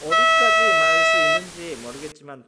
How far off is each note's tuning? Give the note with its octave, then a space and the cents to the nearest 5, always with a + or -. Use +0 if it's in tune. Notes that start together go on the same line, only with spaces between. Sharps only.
E5 -25